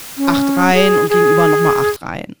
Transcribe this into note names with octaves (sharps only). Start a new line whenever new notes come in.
C#4
G#4
G#4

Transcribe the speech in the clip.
acht Reihen und gegenüber nochmal acht Reihen.